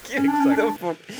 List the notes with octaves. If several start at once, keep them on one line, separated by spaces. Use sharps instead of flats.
C#4
D4
C#4
D4